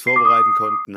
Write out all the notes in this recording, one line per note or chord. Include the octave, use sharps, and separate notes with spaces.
C7
D6
D#6